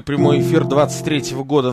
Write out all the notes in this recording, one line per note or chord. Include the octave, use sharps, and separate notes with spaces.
C2 F3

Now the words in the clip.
прямой эфир 23 года